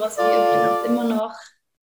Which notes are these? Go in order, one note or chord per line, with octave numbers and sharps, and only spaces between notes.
F4 A4 D5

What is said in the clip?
was wir übrigens immer noch